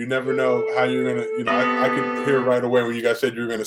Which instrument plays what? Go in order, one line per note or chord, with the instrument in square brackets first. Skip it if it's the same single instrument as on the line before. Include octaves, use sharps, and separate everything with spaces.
[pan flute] A4
[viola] B3 [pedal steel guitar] C4 A4 D#5 [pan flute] G4